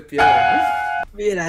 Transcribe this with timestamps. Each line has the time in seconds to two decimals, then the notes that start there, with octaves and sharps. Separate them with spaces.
0.18 F5 F#5 G#5 F#6